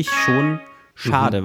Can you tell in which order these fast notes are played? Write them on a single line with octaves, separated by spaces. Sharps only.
C#5 C#4 D#5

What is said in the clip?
ich schon schade, mhm.